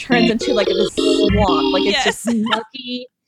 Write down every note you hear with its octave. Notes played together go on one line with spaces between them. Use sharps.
F3 A#3 C4 F4 E5 F5
F#4 A#4 B4 G#5
F4 G4 A4 A#4 C#5
C#4 E4 F#4 G#4 A4 D#5
C2 A2 F3 G3
C#4 D#4 G4 G#5 A#5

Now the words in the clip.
turns into like this swamp. Like it's just mucky